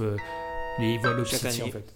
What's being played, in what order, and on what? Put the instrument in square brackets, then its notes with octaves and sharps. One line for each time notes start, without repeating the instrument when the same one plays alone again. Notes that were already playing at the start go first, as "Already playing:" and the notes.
[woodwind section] E3 A#5 [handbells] B6
[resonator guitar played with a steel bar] C#5 [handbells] D#6 E6 G6